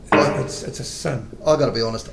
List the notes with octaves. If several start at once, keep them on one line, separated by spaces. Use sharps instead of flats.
G#2 D3 D#3 G3 G#3